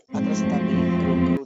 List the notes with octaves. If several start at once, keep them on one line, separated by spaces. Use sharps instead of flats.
G#2 F3 A3 C4
F#2
F2
E2